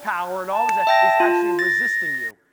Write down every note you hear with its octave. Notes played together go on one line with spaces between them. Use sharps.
A5
E5 G5 A#6
F4
A6 A#6